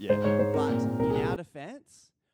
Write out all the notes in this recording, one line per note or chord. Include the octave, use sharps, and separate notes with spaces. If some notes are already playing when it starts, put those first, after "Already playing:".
G#2 C5
G#2 C#5
G#2 C5
C4 A#4
A#2
A#2
C2 A#4
G#4
C3